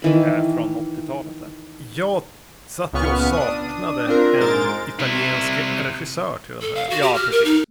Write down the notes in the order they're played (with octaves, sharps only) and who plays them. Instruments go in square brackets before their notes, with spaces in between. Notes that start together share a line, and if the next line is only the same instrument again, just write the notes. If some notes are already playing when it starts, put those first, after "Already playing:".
[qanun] D#3 E3 B5
[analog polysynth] C#2 A#2 C#3 B3 C#6 F6
D4 D#6
C4 D4 F4 A#4
G#2 G#3 A#4 C5 A6 D7
[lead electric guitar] C3 E4
[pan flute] A4
F5
F#4
G4
F6
A#4
D#4